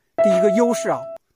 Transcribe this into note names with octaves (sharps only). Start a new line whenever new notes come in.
E5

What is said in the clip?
的一个优势啊，